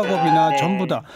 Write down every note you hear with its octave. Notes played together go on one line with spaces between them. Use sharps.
B4
G5
G#5